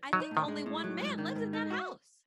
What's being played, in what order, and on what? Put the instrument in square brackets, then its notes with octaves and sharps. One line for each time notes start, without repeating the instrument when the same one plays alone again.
[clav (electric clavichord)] F#3 [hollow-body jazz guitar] D#4
[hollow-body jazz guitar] A2
[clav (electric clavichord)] D#3
[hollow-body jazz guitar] G#3
A2
F#3
G#2
D#3
G#2
D#4
F#4